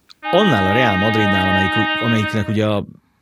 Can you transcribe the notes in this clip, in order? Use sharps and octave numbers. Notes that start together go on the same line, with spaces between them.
D#4 D#5 G#5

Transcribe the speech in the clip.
annál a Real Madridnál, amelyik, amelyiknek ugye a,